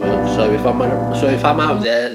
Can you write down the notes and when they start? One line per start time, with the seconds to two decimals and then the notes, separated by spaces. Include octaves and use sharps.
0.01 B1 A#2 G3 B3 D4
0.84 B1 A#2 G3 B3 D4
1.69 G#3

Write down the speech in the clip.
works. So if I'm so if I'm out there,